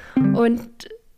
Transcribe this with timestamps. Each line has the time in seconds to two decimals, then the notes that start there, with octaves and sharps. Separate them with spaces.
0.17 C4
0.20 D3
0.24 G3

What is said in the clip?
Und